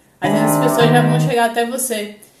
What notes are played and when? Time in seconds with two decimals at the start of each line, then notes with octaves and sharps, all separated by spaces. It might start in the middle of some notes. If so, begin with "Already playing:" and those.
0.24 C3 D#3 D4 G#5 B5
0.81 D#3 B3 D#4 G4 C5